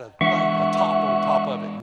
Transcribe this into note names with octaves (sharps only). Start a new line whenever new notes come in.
E3 G#3 D4 E5 F#5 C#6